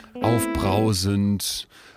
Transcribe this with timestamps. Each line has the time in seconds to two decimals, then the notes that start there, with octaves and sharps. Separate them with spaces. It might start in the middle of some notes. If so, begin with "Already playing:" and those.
Already playing: A3
0.15 B3
0.22 A3 C4 E4
0.66 G3 B3